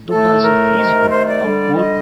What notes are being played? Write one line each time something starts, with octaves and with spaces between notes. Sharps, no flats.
A2 A3 A4
A#4
C3 D#3 A3
C5
D5
D3 G3
D#5